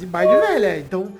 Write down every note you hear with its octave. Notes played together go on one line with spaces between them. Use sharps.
D#5
C#6
G#4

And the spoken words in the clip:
de bar de velha, então.